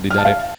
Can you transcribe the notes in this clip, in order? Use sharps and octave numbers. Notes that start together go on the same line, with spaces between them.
F6
A5
F5